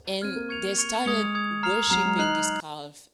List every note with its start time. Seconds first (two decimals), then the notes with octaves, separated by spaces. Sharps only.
0.22 C4 F6 G#6 D#7
0.36 A#3
0.49 C#6 G#6 C#7 F7
0.78 C#6 G#6 C#7 F7
1.06 G#3 D#6 G#6 C#7 F7
1.35 D#6 G#6 C#7 F7
1.63 A#5 F6 C7 F7
1.90 F#3 A#5 F6 C7 F7
2.05 G#3
2.19 D#4 F#6 C7 F#7